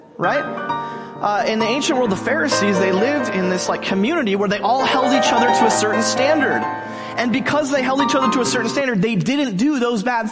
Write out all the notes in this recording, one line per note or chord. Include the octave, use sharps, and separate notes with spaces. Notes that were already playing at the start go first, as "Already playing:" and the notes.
D3 D#6 G6
D#6 G6
G3 A#3
D6 F#6
D3 A#5 D6
G3 A#3
D3
G3 A#3
D3 A#5 D6
G3 A#3
A2
A3 C4
A2 C5 D#5
A3 C4 A#4 D5
A2 D5 F#5
A3 C4 C5 D#5
A2 A#4 D5
A3 C4 A4
A#2 A#4
G3 C4
A#2
G3 C4
A#2 A4 C5
A#4 D5
G3 C4 D5 F#5
D#5 G5
A#2 F#5 A5
G5 A#5
G3 C4 G5 A#5
F#5 A5
A2 D#5 G5
A3 C4 C5 D#5
A2 D5 F#5
D#5 G5
A3 C4 D5 F#5
F#5 A5
A2 A5 C6
A3 C4
A2
A3 C4
C3
F#3 A3
C3 A#5 D6
F#3 A3 C6 D#6
C3